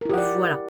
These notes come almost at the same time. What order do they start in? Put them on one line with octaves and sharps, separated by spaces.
A#4 E4 G4 F#5 D5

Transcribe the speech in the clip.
Voilà.